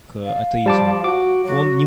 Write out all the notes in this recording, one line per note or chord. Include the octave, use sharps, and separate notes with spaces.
F5
F3 G3 A5 D6
F#4 D6
F#3 F#4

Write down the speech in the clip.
к атеизму, он не